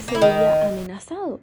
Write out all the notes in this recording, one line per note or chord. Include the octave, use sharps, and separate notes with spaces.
A#3
E4
D#3